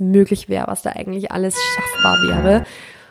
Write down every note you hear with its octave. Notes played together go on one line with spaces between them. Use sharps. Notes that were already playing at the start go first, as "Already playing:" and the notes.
B4
F6
D2